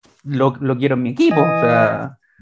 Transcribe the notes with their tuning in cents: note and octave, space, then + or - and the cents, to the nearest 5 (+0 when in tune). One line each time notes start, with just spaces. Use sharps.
E3 +0 D#5 +0 G#5 -10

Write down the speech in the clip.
lo, lo quiero en mi equipo. O sea,